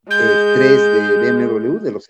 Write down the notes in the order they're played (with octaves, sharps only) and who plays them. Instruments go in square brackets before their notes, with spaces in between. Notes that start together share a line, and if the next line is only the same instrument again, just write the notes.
[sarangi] G#3 [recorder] G6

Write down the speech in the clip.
eh, tres de BMW, de los